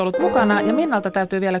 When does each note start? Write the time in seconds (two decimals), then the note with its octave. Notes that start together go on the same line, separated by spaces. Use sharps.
0.14 C5
0.20 G#3 A#4
0.36 G#3
0.52 D#4